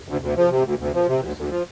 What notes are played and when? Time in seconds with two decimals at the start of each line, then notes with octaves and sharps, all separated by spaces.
0.08 D2
0.21 D2
0.37 F3
0.50 C3
0.65 D2
0.79 D2
0.94 F3
1.08 C3
1.22 D2
1.37 D2
1.50 F3